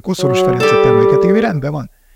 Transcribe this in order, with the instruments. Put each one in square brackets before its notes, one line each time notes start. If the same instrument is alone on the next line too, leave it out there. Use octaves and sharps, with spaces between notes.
[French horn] F#3
[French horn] G3 [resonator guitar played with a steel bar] G4 A4